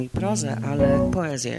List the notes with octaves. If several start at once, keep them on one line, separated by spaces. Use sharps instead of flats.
A#2 A3
B1 F#2 B2 C#5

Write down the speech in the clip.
i prozę, ale poezja